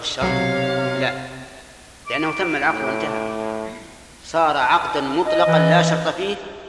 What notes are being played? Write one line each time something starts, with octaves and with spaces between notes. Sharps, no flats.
B1 C3 F#3 C#5 F5
D6
A2
D#5
E3